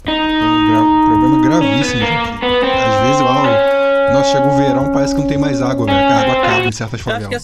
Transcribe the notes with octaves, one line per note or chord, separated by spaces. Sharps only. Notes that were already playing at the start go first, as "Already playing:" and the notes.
D#4
C#4
B3
A#3
B3
C4
C#4
C#4
C4
F4
F#4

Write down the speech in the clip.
Um gra- problema gravíssimo, gente. Às vezes ó, nossa, chega o verão, parece que não tem mais água, velho. A água acaba em certas Eu acho que a favelas.